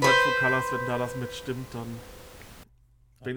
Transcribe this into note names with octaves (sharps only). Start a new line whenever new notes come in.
B4 C5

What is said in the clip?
bei True Colors, wenn da das mitstimmt, dann bin